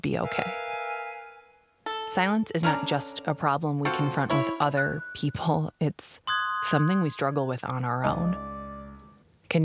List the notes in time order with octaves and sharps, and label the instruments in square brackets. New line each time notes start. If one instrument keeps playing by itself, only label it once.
[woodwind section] A#4 B4 E5 F5 G#5
[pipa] A4
D3 C#4 D4 A#5
C4 F4 F#4 A4
E4 C#5
[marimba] F#6
[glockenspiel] C6 D#6 F#6 G#6
[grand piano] C#2 [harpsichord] D#4 [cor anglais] D5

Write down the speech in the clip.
be okay. Silence is not just a problem we confront with other people, it's something we struggle with on our own. Can